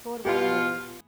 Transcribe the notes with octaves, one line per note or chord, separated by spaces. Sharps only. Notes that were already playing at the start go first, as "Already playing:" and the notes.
B2 B3 F4 G4